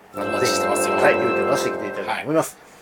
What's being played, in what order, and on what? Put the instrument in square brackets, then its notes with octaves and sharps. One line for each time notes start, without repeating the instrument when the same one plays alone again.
[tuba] F1 [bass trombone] G2 [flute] C5 [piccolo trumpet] E6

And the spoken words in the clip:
あお待ちしてますよ。ぜひはい、勇気を出してきていただければと思います。